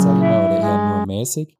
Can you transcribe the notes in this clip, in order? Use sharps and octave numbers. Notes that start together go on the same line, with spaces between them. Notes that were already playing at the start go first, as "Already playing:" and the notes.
Already playing: C#3 F#3
E4
G#3